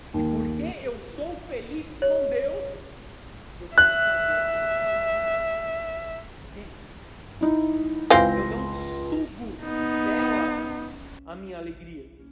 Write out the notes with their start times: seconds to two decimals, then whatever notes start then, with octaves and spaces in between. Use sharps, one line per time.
0.14 D#2
2.02 C#5
3.78 E5 F#6
7.41 D#4 E4
8.10 C#2 E3 C4 F5 C6 A#6
9.63 B3 D#4